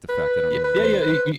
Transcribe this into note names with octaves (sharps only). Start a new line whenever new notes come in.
B4
B4
C5
B4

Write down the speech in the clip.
the fact that I don't know Yeah, his yeah, name. yeah.